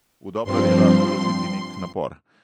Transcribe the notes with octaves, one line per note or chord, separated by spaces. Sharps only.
G2 F3 C4 C6